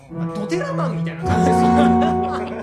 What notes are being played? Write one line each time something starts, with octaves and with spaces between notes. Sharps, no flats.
E3
F2 A#3 F#4